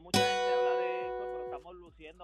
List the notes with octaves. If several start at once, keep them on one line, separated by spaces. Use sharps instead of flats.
F#4 B4